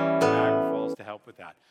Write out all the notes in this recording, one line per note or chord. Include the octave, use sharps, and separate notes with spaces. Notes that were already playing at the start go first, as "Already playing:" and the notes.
Already playing: E3 G3 C#4
A2 B3